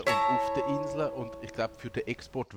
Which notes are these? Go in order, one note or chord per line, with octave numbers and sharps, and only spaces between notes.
E4 C#5 A5 A#5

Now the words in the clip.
und auf den Inseln und ich glaube für den Export